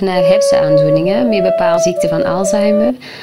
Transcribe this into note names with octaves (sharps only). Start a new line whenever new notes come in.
C#5
D5
E5
D5
C#5
E5
D5